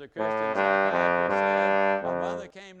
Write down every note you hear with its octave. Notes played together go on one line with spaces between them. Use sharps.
A2
G2
F2
G2
F2